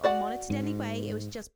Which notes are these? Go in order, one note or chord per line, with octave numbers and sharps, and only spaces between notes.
F#4 D5 F#5
G#2